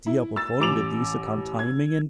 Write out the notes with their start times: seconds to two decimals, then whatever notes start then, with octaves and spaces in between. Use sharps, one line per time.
0.06 E4
0.36 E6 A6
0.60 A1 D6 F7
1.59 G#6